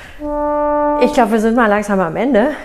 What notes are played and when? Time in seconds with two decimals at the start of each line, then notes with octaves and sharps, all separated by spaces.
0.21 D4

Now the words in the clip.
Ich glaube, wir sind mal langsam am Ende.